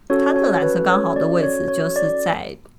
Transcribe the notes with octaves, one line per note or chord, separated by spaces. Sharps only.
C#4 F#4 A4 C#5
C#5
B4
C#5
D5
C#5
C#5
D5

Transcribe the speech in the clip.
它这缆车刚好的位置就是在